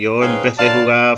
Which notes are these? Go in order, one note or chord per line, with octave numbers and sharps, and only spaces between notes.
G#2 C#4 G#4 B4 F5 G5
D3 F#3 D5 F5 A5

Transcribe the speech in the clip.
yo empecé a jugar